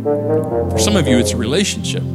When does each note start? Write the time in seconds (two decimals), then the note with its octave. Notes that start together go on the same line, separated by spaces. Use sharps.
0.05 D3
0.29 D#3
0.51 A#2
0.73 A2
1.07 G#2